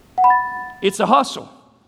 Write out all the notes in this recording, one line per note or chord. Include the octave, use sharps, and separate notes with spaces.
F#5
B5
A6